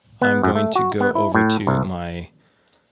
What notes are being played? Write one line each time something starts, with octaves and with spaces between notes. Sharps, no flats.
B3
F#2
A3
F#4
B3
E4
A2
C2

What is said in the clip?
I'm going to go over to my